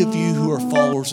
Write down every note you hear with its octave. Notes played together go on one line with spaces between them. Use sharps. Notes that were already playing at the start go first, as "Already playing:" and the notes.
Already playing: A3
B3
D5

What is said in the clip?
of you who are followers